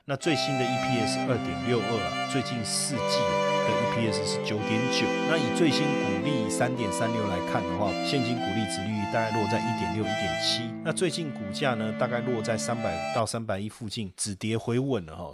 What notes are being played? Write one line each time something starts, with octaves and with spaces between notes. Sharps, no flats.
C3 G3 C4 E5 G5
D5 F5
D3 G3 D4
B4 D5
A4 C5
F3 A3 C4 E4 G4 B4
G4 B4
A4 C5
F3 C4 E4 B4 D5
D5 F5
E5 G5
A2 E3 A3 F5 A5
E5 G5
D3 A3 D4
E5 G5